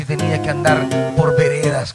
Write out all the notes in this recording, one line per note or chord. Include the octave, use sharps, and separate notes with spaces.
F#4
G#2 F4
F4
F4
C3 F#4
C3 A#4
B4
D3 D5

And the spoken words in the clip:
y tenía que andar por veredas,